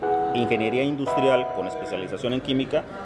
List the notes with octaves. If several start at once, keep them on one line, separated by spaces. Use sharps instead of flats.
E4 G#4 B4 F#5
B4 D#5 E5 F#5 B5